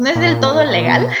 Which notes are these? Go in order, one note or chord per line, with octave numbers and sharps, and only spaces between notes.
A#2
A2
A#2
B2